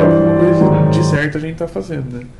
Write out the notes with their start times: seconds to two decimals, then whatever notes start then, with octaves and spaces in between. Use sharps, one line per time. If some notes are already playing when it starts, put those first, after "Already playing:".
Already playing: G2 E3 G3 C5 D5
0.60 G#2 D#3 F#3